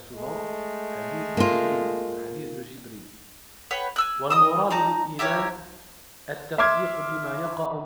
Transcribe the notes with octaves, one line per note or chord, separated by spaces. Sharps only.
G#3 A3
A#3 F4
B4 C#5 F#5 G5
G#5 E6 F#6
D#5 D#6 E6
D#4 A5 A#5
E4 G4 A#4 C#5
E5 C6 D6 F6 G#6